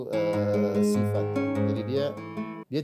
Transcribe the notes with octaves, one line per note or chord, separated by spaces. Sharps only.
E3
G#2
G#3
G#3
G#2
D#3
C#4
G#2
G#2
A3
E3
A3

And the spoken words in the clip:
uh, sifat ya. Jadi dia dia